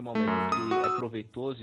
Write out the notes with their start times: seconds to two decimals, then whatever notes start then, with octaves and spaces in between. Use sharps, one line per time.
0.15 A3
0.27 F#2
0.52 D#6
0.71 F#4
0.84 E6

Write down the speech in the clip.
é mal, mas do que é proveitoso